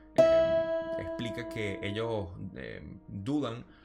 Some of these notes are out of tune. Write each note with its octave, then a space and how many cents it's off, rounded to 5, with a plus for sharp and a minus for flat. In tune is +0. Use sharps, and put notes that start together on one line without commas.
E4 +0 E5 -15